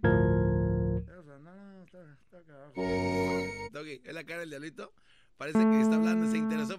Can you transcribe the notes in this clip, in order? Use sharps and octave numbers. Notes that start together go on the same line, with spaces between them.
G1 D2 A2 F3 A#4 G#6
G1 F#2 A#4 C#7
A3